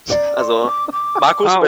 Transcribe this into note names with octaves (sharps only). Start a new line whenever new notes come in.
D5 A#5
C6
D6
D6